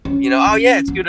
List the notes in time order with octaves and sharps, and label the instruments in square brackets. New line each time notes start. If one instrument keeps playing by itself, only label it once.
[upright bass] C#4
C#4
B3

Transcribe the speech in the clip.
you know oh yeah it's good